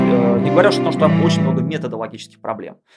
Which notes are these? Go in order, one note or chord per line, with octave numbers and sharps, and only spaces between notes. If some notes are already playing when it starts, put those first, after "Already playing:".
Already playing: C3 E3 G3 C4
C3 G3 D4 F4
A2 E3 G3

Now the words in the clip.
не говоря уж о том, что там очень много методологических проблем,